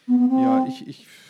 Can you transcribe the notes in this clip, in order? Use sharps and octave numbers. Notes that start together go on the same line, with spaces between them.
B3
B3
C4